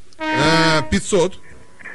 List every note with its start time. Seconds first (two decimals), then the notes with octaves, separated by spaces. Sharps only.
0.20 D#4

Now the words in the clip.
э, 500.